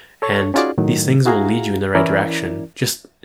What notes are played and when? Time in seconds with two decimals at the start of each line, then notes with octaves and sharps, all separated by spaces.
0.22 A4 C#5 C#6
0.54 C#4 D#4 F4 F#4 G#4 D5
0.78 A2 D#3 F#3
1.25 E4 F#4 G#4 F5 A#5
1.95 E3 C#4 E4 A#4 D5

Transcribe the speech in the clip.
and these things will lead you in the right direction. Just